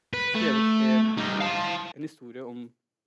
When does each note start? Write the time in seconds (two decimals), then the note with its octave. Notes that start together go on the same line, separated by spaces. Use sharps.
0.13 B4
0.35 A3
1.17 G3 D#4
1.40 F5 A5